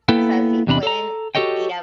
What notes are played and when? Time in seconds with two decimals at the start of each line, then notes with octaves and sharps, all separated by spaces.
0.08 A#3 B3 E4 A4 B4 G5
0.67 E2 C3 D4 A#5 B5
0.83 A4 A#5
1.35 F#4 G4 A4 C#5 D#5 G5